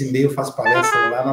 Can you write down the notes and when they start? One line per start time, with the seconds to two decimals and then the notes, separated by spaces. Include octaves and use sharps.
0.66 A5
0.74 F4
0.83 A4
0.92 G#4